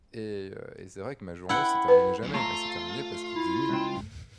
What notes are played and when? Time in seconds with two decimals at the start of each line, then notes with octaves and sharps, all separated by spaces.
1.49 E4 F#5 G5
1.88 B4
2.23 F#2 D#3
2.34 A3 C4 F4 A#5
3.36 E4
3.69 C#2 C4